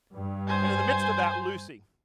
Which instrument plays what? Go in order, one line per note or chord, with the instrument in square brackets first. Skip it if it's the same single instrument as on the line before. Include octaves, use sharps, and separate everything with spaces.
[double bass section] G2
[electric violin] C5 G#5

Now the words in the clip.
And in the midst of that lucy